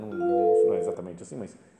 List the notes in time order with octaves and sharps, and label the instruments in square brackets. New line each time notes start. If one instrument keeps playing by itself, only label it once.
[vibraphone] F4
F5
B4
A4